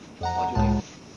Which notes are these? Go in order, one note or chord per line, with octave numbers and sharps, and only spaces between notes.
F2 F#5 A#5
C#2 A2 G#3 A5